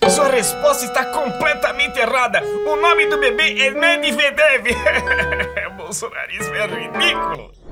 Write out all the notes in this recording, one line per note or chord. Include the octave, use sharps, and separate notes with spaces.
F#3 B3 A4 F#5 G5 E6
G#4
G#3
D4
D2 B4
G6
D3 D#5
D#3 F#3 A#3
A3 C#4 G4 C#5 D5 G5
E4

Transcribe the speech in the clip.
Sua resposta está completamente errada! O nome do bebê é Medvedev! bolsonarismo é ridículo!